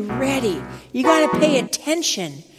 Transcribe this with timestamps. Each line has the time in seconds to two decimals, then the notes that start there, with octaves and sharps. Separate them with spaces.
0.09 C2 B2
1.04 F#4 B4 A5 A#5 C#6 D#6
1.33 E3 F#3 G#3 B3